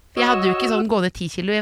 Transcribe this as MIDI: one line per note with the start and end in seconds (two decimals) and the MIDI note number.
0.17 0.81 66
0.17 0.69 73
0.17 0.69 75
0.17 0.81 88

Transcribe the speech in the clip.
For jeg hadde jo ikke sånn gå ned 10 kilo.